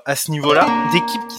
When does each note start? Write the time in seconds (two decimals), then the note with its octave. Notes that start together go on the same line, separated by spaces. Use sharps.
0.43 D5
0.49 C#5
0.55 F#4
0.61 D4
0.67 A#3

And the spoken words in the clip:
à ce niveau-là, d'équipes qui